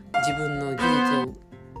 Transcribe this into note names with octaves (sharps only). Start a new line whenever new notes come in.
F5
B3 C5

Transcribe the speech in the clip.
自分の技術を